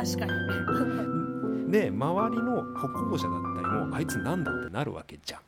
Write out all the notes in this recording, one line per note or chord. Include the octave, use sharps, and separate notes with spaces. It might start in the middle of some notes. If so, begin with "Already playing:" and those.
Already playing: G2 F3 B3
G6
F6
C3 E3 B3 E6
B2 A3 C4
B2 B3 D6
F6
D6
G2 F3 C4 C6
C6
D6
E6
E2 D3 A3 C4 F6
G6
B2 B3 F6